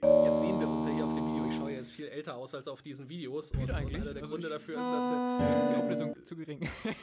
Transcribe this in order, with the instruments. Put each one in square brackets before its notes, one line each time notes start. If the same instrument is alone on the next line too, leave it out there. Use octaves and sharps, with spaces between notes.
[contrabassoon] D#2 [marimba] C#5 D5
[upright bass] C3 G3
A#1 E2
A3
[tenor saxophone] B3
[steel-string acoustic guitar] C#3 A#3 D4